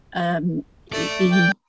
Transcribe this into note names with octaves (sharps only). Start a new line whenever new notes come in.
A3 D5
G5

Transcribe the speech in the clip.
um, he